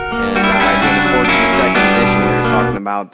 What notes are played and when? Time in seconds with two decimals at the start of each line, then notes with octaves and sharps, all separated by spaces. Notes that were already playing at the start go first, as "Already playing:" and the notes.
Already playing: F#4 A#4
0.12 A#3
0.35 G3 F#4
0.44 E4
0.52 D4
0.59 G3 C#4 E4
0.82 C#3 D4 F#4
1.05 F#3
1.24 D4
1.28 A#3 C#4 E4
1.52 F#3
1.75 G3 B3 D4
1.99 B2
2.22 B2
2.44 A#3